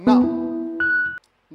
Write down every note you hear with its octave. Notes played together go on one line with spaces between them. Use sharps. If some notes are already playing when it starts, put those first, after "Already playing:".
B3
E4
F#6